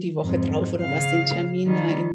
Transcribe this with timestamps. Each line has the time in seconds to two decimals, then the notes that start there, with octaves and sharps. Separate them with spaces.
0.21 F2 G#2
0.81 C#3 F5
1.65 D#3 G3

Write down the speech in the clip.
die Woche drauf oder was den Termin da in